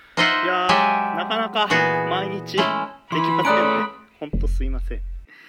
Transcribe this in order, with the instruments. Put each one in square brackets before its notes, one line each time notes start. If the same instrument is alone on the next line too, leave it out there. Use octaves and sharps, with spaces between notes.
[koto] D#4 F4 C5 D#5 E5 F#5
F#3 G#3 G4 E5 G#5 A5
A#2 E3 B3 F#4 G#4
G#3 A3 C#4 E4
[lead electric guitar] E3 [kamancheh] B5 [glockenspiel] C6
[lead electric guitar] A3 C#4 [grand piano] G#4 D5 A#5 [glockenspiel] D#6 F#6 D7
[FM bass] F1